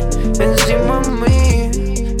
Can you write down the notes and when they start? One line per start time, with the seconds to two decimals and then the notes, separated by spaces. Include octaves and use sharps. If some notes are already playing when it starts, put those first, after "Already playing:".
Already playing: B4 D5
0.09 D4
0.25 A3
0.40 B2 A4 C#5
0.55 F#3
0.71 C#3 B4 D5
0.86 C#4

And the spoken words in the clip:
encima de mí.